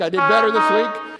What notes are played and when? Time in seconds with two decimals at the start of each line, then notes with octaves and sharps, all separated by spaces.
0.17 C#4
0.55 D#4